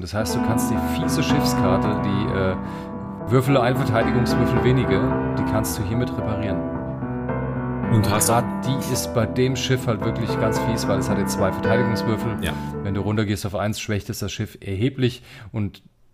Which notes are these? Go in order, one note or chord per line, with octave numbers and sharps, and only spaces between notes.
E2 B3
A3
B3
C3 E3
E2
C3 E3
C2 B3
B2
C2
B2
G2
E3
G2
E3
D2 F#4
C3 E3
D2 G4
C3 E3
C2 G4
C3 E3
C2
C3 E3
E2
C3 E3
E2 D5
C3 E3
C2
B2
C2 C5
B2
G2
E3
G2
E3
E2 D5
C3 E3
E2
C3 E3
C2 C5
C3 E3 A4
B4
A4
C2 C5
C3 E3
G2
E3
G2 B4
E3
D2
D3
D2 A4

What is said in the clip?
Das heißt, du kannst die fiese Schiffskarte, die äh, Würfel ein Verteidigungswürfel weniger, die kannst du hiermit reparieren. und Und gerade die ist bei dem Schiff halt wirklich ganz fies, weil es hat jetzt zwei Verteidigungswürfel. Ja. Wenn du runtergehst auf eins, schwächt es das Schiff erheblich und